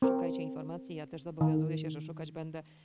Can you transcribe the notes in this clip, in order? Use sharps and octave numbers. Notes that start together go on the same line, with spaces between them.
C4 A#4
D#3